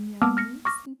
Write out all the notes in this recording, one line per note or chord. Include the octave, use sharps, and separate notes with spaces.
A#3 B3 A5 D6 E6 F6
F6 A#6 C#7
C#6 D6 F6 A#6